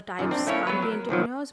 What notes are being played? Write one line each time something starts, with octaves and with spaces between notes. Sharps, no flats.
F#2 A#2 D#3
C4 D4
A3 A#3 C#4 E4 C#5
F#3 B3 B4
A#4
B1 D#3 F3 F#3